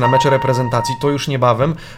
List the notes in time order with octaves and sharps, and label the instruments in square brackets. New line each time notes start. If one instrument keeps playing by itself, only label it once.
[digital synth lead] A#5